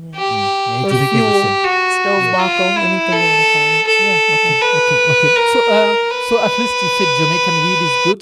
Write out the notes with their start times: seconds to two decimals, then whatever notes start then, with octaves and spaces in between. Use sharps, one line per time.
0.16 G4
0.89 G4
1.64 F#4
2.39 F4
2.76 E4
3.13 A4
3.87 A4
4.62 B4
5.36 A#4
6.10 B4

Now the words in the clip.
Yeah. Mm. Yeah, Or Jamaica fuel, is the same. stove buckle, anything you want to call it. Yeah. Okay. Okay. Okay. So, uh, so at least you said Jamaican weed is good.